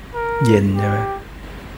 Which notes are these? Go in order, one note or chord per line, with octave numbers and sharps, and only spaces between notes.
A#4
G4